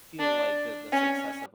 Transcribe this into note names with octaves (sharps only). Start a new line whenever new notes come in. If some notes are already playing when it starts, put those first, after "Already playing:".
D4
C#4